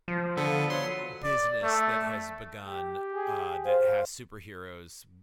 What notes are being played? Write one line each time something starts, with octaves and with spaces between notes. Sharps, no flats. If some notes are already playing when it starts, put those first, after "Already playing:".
F3
D3 B3 A4
F#3 C6
D5
A3
G4
G#4
C5 F5